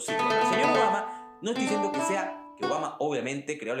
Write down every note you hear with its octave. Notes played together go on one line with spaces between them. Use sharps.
A3
B3
A3
B3
A3
B3
A3
C4
D4
D4
E4
F#4